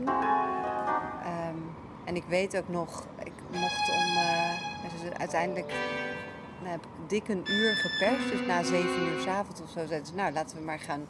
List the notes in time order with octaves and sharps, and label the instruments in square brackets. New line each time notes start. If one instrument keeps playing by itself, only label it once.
[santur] G#3 C4 E4 F#4
A4 G#5 A5
D#5 G#5
D4 D#4 F#4
[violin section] G#5
[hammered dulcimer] D3
[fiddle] B3 G4
[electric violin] A6
B3 C4
C4 F#4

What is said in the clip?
Um, en ik weet ook nog, ik mocht om uh, dus uiteindelijk nou, heb ik dik een uur geperst. Dus na zeven uur s avonds of zo zeiden ze, nou laten we maar gaan